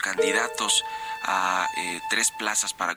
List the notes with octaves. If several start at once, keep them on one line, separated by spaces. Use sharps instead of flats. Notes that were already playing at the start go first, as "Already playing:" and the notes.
A4 A#4 D#5 A5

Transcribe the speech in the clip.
candidatos a eh, tres plazas para